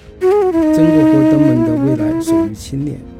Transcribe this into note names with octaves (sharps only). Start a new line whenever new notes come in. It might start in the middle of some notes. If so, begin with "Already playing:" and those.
F#4
G#4
F#4
E4
D#4
E4
D#4
C#4
D#4
D#4
E4
E4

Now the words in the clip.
中国和东盟的未来属于青年，